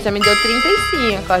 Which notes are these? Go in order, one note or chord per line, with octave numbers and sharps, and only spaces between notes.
D#6 E6 G#6 C7 D7